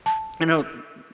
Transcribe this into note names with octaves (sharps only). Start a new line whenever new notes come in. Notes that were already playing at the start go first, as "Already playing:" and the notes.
A5